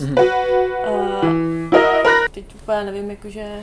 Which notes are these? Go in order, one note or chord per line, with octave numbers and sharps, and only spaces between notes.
F#4 B4
E3
E4 F#4 A#4 D#5
A#4 B5 F#6 A#6